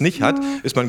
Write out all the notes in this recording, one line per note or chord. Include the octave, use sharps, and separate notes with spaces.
C#4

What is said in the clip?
nicht hat, ist man